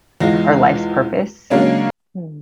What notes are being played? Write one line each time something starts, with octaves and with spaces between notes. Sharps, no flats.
E2 G#3 F4 A#6
C#3 F#3 G#3 A#3 C#4 D4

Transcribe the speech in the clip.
our life's purpose. Mm.